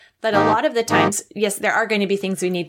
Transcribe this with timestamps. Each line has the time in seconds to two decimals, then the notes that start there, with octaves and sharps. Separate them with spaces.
0.33 G#2 D#3 A#3 D#4 G4
0.89 G#2 D#3 A#3 D#4 G4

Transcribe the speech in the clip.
that a lot of the times, yes, there are going to be things we need